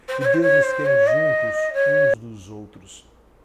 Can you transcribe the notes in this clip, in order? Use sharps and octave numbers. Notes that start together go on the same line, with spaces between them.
C5
C5
C#5
C5
C#5
C5
C#5
D#5
C#5